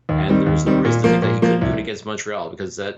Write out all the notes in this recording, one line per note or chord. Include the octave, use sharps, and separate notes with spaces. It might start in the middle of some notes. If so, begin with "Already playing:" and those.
D#2
D#3 G3 C4
D#2
D#3 G3 C4
A#2
F3 A#3
A#2
F3 A#3
C2